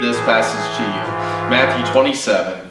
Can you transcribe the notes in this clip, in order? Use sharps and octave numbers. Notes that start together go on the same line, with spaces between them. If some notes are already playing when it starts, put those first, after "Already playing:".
Already playing: G#4
A2 E3
G#2 E3 F4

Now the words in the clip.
this passage to you Matthew 27